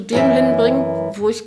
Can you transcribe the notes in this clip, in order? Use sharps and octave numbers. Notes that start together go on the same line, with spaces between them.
F#2 E3 E5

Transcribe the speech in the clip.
dem hinbringt, wo ich